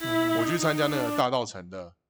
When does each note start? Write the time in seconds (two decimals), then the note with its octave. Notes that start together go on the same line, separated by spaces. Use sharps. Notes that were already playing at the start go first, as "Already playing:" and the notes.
Already playing: E4
0.38 D#4
0.90 D4